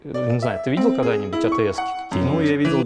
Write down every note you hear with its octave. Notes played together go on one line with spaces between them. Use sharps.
D5
E5
C4
G#4
E4
C#6
F#5
F#2
E3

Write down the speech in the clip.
не знаю, ты видел когда-нибудь АТС какие-нибудь? Ну, я видел,